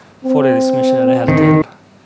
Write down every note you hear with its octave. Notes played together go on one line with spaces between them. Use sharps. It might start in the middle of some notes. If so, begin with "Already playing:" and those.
C4
D#3